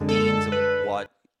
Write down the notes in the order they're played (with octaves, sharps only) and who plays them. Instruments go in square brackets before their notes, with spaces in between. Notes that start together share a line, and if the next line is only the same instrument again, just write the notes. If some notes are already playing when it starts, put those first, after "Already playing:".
Already playing: [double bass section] F#2 D3 G#3
[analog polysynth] A4
B4